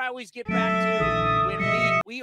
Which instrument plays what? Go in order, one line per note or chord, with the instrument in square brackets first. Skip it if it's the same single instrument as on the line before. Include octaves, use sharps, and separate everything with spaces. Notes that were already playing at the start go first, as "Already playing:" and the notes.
[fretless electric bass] F#3 A3 C#4 [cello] A4 E5 [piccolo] D7
[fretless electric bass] A#1 D3 E3 [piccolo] D#6
[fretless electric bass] B2 F3 G3 [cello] D#5 E5 [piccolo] C#7